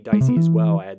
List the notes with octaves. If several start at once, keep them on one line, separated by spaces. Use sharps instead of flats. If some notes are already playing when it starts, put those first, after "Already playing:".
G#3
C3
B3
E3